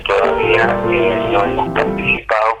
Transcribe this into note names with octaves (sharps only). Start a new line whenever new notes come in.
A4
A#3 G4
A#4
A#2 A4
A#4
C5
G3
D5
A#2 F4
A#3 E4
E4
A#2 E4
C4 G4
E3
A4
G3